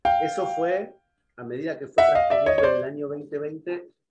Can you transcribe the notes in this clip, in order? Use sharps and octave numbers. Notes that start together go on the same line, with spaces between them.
F5 G5
E5 F#5
D#5 F5
D5 E5
C#5 D#5
C#5
C5 D5